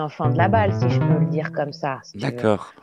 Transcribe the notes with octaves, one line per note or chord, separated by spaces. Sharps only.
B2
A2
G2
A2
B2
C3
D#3
E3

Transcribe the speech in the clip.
enfant de la balle, si je peux le dire comme ça. si. D'accord.